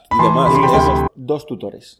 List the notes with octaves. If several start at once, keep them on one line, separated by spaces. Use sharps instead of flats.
B5
E3 A5 C6
C3 B5
C6
G5 B5
D2 G5 B5